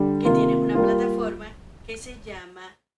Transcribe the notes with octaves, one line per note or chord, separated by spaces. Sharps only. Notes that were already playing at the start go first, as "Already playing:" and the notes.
Already playing: D3 G3
C3 D#3 A#3 F4
G3 A#3 F4